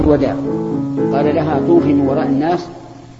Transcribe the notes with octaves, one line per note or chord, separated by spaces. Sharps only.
C#3
E3 A3
C#3
E3 A3
F#2
C#3 G#3 B3
F#2
C#3 G#3 B3